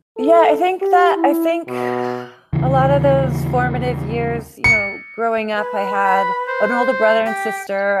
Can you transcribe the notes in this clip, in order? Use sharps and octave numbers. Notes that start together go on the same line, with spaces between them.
A4
G4
E4
B2
D#2 C#3 E3
C#7
B4
B5
C5
G4 G5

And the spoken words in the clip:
Yeah, I think that, I think a lot of those formative years, you know, growing up, I had an older brother and sister.